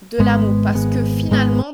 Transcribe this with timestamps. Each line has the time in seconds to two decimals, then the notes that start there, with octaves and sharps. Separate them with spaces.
0.19 G#1 G#2 G#3 B3
0.74 G#1 G#2 G#3 B3
1.29 G#1 G#2 G#3 B3